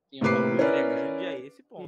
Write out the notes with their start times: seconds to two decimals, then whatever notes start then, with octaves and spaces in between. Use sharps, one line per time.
0.21 A2 C3 A#3 B4 D6 C7
0.59 C#4 E4 A#4 B4 D5